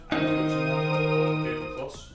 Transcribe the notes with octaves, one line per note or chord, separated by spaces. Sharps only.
D#3 D#4 A#4 C5 D#6